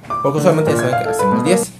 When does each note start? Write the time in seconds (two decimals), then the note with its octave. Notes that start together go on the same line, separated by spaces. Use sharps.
0.10 D6
0.38 D3
0.54 A#4
0.67 A#2
0.79 G#6
0.93 F5
1.05 A4
1.19 B4
1.32 B2
1.46 A#3